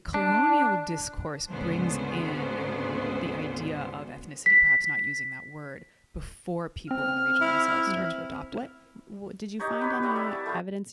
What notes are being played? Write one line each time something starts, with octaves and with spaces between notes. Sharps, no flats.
D4
G#1 D2 C#3 B3 C5
B6
C4 F6
E4
D#4 G4 C#5
B4 C#5
G3 C4 E4 F#5
D5 E5
A5
A3 B3 F4 G4